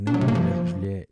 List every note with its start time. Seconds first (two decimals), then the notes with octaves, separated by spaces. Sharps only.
0.07 D4
0.14 F#3
0.21 C3
0.28 A#3
0.35 F3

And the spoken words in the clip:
non, moi, je voulais, je voulais,